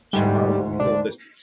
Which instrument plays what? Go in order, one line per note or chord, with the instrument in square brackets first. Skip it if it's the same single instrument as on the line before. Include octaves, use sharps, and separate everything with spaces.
[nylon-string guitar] D2 G#2 [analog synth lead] G3
[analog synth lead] D4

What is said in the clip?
шаман, ну, то есть